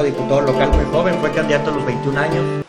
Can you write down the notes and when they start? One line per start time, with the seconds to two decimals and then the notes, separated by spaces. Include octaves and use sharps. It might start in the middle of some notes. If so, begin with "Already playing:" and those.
Already playing: F3 F4
0.14 A3 C4
0.34 F3
0.47 G4
0.53 A3 C4
0.73 F3 D5
0.93 A3 C4
1.12 F3 D5
1.23 D#5
1.33 A3 C4 D5
1.43 A#4
1.53 D3 A4
1.73 G3 D4
1.92 D3
2.12 G3 D4
2.31 D3 G4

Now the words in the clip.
a diputado local muy joven, fue candidato a los 21 años